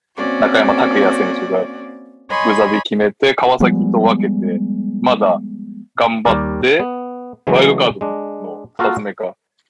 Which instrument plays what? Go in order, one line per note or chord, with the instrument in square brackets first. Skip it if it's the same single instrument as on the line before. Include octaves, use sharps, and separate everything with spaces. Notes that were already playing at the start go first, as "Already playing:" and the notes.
[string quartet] A#3 C4 C#4 F#4 D5
C#5 D#5 G#5 B5 C6
[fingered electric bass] F3 G3 G#3 B3
[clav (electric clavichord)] D#2 G3 A#4 D5
B3
C#3 E3 F#3 G#3 A3
G#3 D4
A#3 F4 F#4 A4 A#4 F5